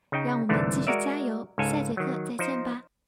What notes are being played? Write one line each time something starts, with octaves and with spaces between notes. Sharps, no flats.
C#3 D#4 G5
C2 G#2 D3 E3 A3
G#3 F#4 A#4 D5 E5
C#2 G#2 A4 F5 G#5
D#3 F#3
F3 D#4 C5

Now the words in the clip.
让我们继续加油，下节课再见吧。